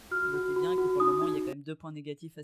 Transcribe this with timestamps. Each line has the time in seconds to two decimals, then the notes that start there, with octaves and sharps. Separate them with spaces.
0.11 F#4 F6
0.33 F#4
0.56 F#4
0.78 F#4
1.00 D#4 D#6
1.22 D#4